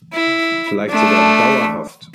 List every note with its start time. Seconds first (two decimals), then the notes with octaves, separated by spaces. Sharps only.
0.13 E4
0.90 A3 D4